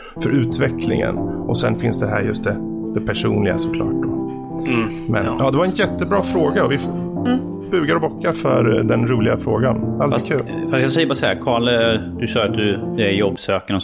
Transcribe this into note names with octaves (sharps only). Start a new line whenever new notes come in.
E3
E2
F3
G2
F3
C3
A3
E3
A3
F3
E3
C3
G3
E3
E3
E2
D3
F2
C4
F3
F3
G2
G3
A2
E3
A2
D3
F2
A3
A#2
G3
E3
C3
E2
C3
F2
A3
A#2
F3
C3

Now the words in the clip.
för utvecklingen. Och sen finns det här just det, det personliga såklart då. Mm, Men ja. ja. det var en jättebra fråga och vi får bugar och bockar för den roliga frågan. Alltid Fast, kul. fast jag säger bara så här, Karl, eh, du sa att du är jobbsökande och